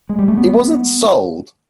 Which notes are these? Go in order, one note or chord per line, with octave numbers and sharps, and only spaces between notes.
G#3
G3
A3
B3